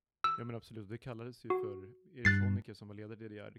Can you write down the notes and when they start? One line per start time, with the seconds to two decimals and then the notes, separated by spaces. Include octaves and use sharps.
0.24 E6
1.50 F#4
2.25 G2 F#6 A6 C7